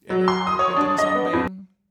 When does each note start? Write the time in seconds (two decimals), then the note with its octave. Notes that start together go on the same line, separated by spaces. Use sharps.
0.10 F#3
0.28 C6
0.47 D#6
0.59 C#5
0.77 D4
0.98 D#5
1.15 B3
1.33 F2